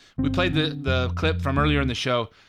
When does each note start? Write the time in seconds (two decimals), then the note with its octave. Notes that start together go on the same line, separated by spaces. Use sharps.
0.18 G1 C4
0.53 D3
0.87 F2
1.23 F2
1.57 D2